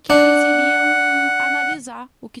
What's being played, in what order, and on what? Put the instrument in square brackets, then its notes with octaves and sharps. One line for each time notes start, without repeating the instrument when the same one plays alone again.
[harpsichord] D4 [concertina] F#5